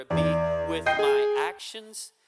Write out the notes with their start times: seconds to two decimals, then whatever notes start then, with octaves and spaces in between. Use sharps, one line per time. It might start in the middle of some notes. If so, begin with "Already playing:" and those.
0.11 E2 D5
0.86 D#5 G5 G6 C7
0.99 G#4